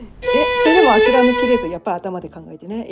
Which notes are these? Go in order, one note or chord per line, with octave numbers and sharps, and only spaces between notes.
B4
A4
B4